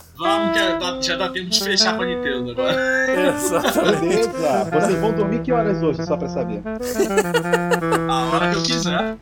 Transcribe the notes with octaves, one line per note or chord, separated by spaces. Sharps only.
E4
C4
A3
G3
A3
B3
C4
C4
D4
G4
F4
G4
E4
F4
C4
G3
E3
F3
E3
E3
E3
F3
A3
B3
A3
A3
G3
F3
E3
F3
E3
E3
F3
E3
E3
F3
A3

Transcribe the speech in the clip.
Vamos, que já dá tempo de fechar com a Nintendo agora. Exatamente. Beleza. Vocês vão dormir que horas hoje, só pra saber? A hora que eu quiser.